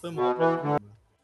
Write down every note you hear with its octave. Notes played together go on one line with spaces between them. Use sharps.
B2
E3
D3